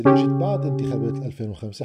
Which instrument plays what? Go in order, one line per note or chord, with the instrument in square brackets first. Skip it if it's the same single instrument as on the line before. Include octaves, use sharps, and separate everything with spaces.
[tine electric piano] C#3 [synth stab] C#4 G4